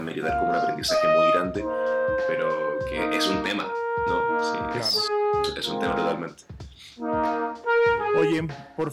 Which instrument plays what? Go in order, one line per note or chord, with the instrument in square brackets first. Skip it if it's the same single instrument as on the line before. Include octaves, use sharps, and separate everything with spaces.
[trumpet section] A#3 F4 F5
D#5
A#3 D#4 C5
A#3 D#4
A#4
A#3 D#4
G#4
G#3 C4 F4 A#4
A#3 D#4
A#4
G#4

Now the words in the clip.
meditar como un aprendizaje muy grande, pero que es un tema, ¿no? Sí, es, es un tema totalmente. Oye, por